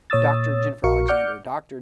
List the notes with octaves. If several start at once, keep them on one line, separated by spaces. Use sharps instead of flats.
A#2 C#5 D#6 E6 A6
A#1 F#4 A#4 F5 C#6 C#7
D5 F#5 D6 F6 G6 C#7